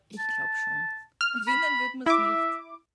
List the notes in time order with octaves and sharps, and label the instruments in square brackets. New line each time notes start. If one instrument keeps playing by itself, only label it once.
[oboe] A5
[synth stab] F6
[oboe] B5
[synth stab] E4 D6 [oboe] E5